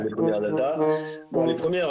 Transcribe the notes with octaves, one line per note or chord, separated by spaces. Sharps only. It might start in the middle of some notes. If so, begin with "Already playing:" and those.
E3
D#3
D#3
E3